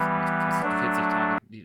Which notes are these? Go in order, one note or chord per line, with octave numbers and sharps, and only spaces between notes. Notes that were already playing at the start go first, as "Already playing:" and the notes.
Already playing: E3 G3 B3
F#3 A3 D4